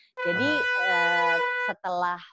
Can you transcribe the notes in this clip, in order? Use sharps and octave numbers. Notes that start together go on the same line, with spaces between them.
B4
B4